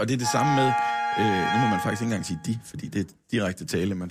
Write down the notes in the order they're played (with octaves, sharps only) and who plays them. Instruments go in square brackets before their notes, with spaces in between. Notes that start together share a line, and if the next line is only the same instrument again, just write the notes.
[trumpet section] A#3 G#5